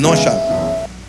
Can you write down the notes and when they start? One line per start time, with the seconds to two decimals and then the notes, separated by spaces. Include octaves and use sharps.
0.04 E2 C#3 G#3 B3 E5
0.49 F#1 E2 B2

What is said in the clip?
não acharam.